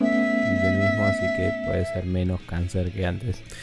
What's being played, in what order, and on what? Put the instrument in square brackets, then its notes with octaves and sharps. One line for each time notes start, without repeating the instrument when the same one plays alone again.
[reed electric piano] A3 B3 C#4 [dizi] E5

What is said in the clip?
del mismo, así que puede ser menos cáncer que antes.